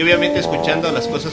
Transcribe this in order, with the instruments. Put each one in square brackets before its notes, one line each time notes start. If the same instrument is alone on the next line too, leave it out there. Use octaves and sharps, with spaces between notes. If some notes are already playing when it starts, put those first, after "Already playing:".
[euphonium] D4
E2
A#3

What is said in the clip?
obviamente escuchando las cosas